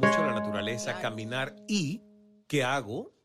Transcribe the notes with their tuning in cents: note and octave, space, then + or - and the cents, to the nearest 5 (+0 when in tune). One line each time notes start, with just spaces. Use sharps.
G#3 +10 C#5 +0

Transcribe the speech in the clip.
mucho la naturaleza, Claro. caminar y ¿qué hago?